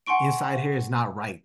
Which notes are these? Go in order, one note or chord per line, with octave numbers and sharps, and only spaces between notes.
F#5 G#5 C6 C#6 D7